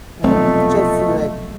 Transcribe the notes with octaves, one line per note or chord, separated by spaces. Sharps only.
F1 B1 A3 C4 F4 D#5